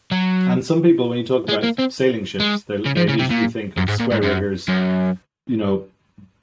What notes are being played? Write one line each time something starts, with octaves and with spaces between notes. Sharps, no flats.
F#3
G#3
A#3
C4
G#3
C#3
F3
C#3
C3
A#2
F#2
G#2
A#2
G#2
F#2
F#2